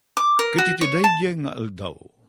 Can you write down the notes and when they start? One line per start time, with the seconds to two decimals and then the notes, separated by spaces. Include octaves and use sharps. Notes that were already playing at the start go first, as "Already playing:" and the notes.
0.17 D6
0.39 A#4
0.58 F#4
0.81 C#5
1.04 A5